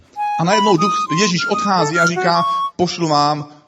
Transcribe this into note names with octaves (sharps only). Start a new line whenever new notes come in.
G#5
B5
D#6
C6
F6
D#6
A4
F6
F#4
C#6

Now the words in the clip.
A najednou duch, Ježíš odchází a říká, pošlu vám